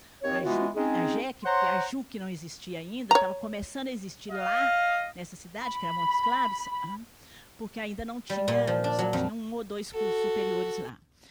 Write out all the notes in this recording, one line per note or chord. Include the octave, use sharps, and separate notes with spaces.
D#2 C4 C#5
E3 G#3 B3 F4 F#4
G#3 C4 C#4 D#4 G#4
C5 C#5 F#5 A#5 C6
C#5 A#5
D#5 F5
B5
G3
A#2
F3
D4
F#3
F2
F#4 A4